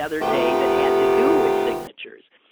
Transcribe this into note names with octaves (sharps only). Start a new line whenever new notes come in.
C3 D#3 A3 B3 F4 G4